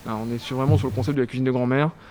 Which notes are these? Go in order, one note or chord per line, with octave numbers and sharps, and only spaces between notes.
G2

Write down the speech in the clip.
On est vraiment sur le concept de la cuisine de grand-mère.